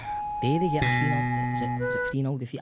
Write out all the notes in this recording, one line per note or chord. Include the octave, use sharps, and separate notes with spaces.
G#5
B2
B4